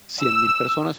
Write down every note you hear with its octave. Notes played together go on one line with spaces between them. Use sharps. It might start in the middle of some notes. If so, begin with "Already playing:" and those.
E6